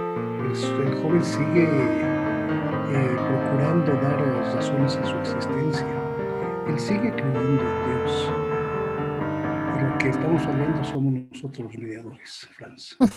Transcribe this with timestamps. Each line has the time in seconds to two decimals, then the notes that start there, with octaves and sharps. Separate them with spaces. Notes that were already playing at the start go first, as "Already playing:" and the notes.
Already playing: F3 A4
0.16 A#2
0.39 A#2 G4
0.63 C4
0.86 G3 D#4
1.09 A2
1.33 A2
1.56 A#3
1.79 F2
2.02 G1
2.26 A3
2.49 D#3
2.61 D4
2.71 A2 C4
2.94 A1
3.18 D#4
3.41 A3
3.64 A2
3.87 A1
4.10 A1
4.34 A3
4.57 D#3
4.80 G2
5.03 G2
5.26 A#3
5.49 C3 A#4
5.73 D2
5.96 D2
6.19 G3
6.42 F3
6.66 A#2
6.88 D4
7.12 A#3
7.35 F2 A4
7.59 F1
7.81 F1
8.05 D3
8.28 D#2
8.51 F1
8.74 G3
8.98 D3
9.20 G2 D#4
9.44 A1
9.68 A1
9.90 D3
10.13 C3
10.36 D2
10.60 A3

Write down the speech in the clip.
el, joven sigue eh, procurando dar las razones a su existencia. Él sigue creyendo en Dios. Y lo que estamos fallando somos nosotros los mediadores, Franz.